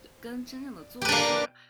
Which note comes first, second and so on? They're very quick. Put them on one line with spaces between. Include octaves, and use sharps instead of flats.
G4 B4 D4 A#3